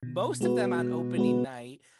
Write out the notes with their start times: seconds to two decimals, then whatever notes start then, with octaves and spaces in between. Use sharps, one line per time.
0.03 B2
0.41 G#3 B3 F#4 B4
0.79 B2
1.17 G#3 B3 F#4 B4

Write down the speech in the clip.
Most of them on opening night.